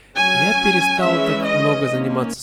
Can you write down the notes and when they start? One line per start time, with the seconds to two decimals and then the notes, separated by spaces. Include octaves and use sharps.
0.16 F#3 C#4 G#5
1.01 E3 G#3 C#4 E5
1.44 D#5
1.88 D#3 A#3 C#4